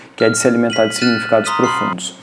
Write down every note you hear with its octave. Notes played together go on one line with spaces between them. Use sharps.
F6
B6 D#7 F#7
F6 F#6 A6 D#7 E7
A#5 C6 D#6 B6 D#7
B5 C6 F6 C7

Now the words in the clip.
que é de se alimentar de significados profundos.